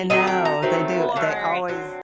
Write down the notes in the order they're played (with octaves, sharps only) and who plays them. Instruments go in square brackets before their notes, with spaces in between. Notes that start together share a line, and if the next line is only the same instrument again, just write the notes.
[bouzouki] D#3 F#3 A3 C4 D#5
G5
A#5
D#3 F#3 A3 C4
D3 F#3 C4
D3 F#3 C4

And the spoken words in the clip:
I know, they do. Or, they always.